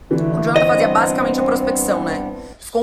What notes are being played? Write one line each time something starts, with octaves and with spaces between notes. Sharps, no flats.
D3 E3 A3
G2 B3 C4 D#5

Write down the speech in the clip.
O Jonathan fazia basicamente a prospecção, né? Ficou